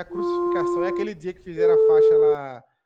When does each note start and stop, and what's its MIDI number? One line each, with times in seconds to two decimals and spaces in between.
0.10 1.02 65
1.57 2.31 69